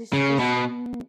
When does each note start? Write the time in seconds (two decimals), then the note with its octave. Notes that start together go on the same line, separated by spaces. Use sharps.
0.13 C#3
0.40 B2